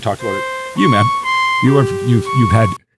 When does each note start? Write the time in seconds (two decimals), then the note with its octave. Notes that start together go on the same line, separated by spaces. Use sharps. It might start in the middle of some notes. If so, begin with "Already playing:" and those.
0.21 C5
0.77 C#6
1.25 C6
1.68 G4
2.26 C#6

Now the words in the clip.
talked about it. You, man, you have you've you've had